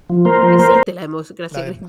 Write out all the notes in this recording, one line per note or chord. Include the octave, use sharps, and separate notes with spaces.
F3
A#3 A#4 C5
F3
A#3 A#4 C5